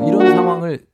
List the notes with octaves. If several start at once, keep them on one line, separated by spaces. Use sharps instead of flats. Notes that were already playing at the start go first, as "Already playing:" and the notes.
Already playing: F3 A#3 D4
F#4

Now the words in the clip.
이런 상황을